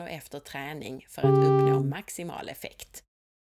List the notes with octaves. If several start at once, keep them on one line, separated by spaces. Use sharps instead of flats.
C#3 G4